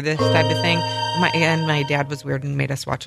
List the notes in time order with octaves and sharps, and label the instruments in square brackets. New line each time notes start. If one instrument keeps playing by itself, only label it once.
[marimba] A2 [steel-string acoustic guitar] C4 A#4 D#5 [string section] A#5 G6